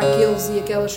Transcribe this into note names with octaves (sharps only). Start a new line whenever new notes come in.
C#3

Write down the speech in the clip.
aqueles e aquelas